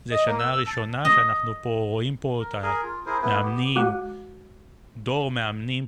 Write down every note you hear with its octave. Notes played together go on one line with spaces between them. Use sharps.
D#5
A#3
E6
E6
A5
D#5
A#4
G#4 A#4
F4
E4 G#4 A#4 C5
A3 B3 E4 B4
B3 G4
G#3 F#4